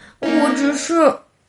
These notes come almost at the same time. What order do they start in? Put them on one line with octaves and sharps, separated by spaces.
C#4 D#4 A#3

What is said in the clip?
我只是，